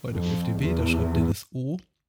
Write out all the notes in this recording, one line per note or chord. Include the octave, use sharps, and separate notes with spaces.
F2
E2